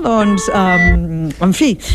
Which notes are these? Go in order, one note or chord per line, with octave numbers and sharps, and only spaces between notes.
A4 C#6
F3 A3 F4 B6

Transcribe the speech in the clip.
Doncs, um, en fi,